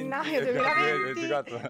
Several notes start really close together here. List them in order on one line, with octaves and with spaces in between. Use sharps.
D#6 A#6 C7